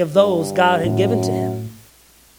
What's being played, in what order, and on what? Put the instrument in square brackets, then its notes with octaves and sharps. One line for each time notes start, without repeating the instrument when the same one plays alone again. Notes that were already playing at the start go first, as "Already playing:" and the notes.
[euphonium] G2
[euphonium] F#2 [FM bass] A2